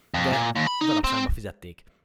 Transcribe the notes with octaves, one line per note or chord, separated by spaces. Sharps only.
F2
A#2
D#2
B5
D#4
C4